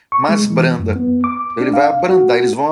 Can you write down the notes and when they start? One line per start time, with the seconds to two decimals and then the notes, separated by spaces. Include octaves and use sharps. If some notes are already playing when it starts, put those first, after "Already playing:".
0.12 C#6
0.29 G#3
0.50 E3
0.79 F#2
0.96 B3
1.24 D6
1.60 D4
1.74 F5
2.09 F#4